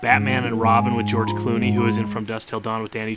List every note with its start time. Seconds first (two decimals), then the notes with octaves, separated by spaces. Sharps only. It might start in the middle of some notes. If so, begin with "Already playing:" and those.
Already playing: F#5
0.11 G#2
0.27 F#3
0.44 A#3
0.61 G#2
0.78 G#3 G#5
0.95 G#2
1.12 G#2 B5
1.27 F3 A#5
1.45 G#3
1.62 G#2
1.78 G#3 B5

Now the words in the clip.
Batman and Robin with George Clooney, who is in From Dusk Till Dawn with Danny